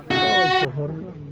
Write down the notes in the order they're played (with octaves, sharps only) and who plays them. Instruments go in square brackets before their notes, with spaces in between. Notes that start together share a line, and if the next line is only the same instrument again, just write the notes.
[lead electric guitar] F#4